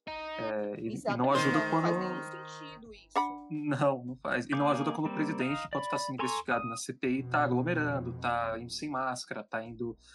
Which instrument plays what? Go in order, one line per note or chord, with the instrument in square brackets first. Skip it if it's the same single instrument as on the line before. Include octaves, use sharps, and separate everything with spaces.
[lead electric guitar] D#4
[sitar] D#3 C5
[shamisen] D4 F#5 B5
[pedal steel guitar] A#3 G#4 F5 D6 G6
G3 A#3 C4
D#4 F5 D#6
D5 B5
A4 G#5 A#5 C6 C#6
D#6
[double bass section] F2 B2